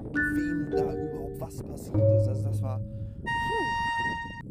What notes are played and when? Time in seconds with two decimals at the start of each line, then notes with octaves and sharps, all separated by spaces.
0.14 D4 F#6 A6
0.72 G4 A#4 F#5
1.94 G#2 B2 C#5
3.27 A#5